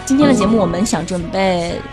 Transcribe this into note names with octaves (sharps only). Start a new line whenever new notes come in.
A#2 F3 G#3 C4 D#6
C#6
C6